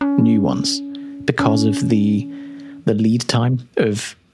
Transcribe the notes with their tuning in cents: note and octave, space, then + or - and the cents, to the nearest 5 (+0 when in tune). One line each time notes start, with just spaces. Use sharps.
C#4 +25
C#4 +25